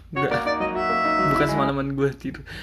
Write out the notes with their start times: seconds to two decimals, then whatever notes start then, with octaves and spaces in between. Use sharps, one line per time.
0.16 F#4 C#5
0.31 A#3 D5
0.45 D#4 D5
0.60 F#3 D#5
0.75 F#4 E5
0.90 A#3
1.05 D#4
1.19 F#3
1.34 E4
1.49 G#3